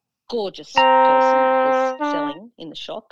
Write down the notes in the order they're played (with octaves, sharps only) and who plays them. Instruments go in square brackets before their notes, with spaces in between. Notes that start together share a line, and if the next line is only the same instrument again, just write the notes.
[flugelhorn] C4 [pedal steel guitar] A#5
[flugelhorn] D4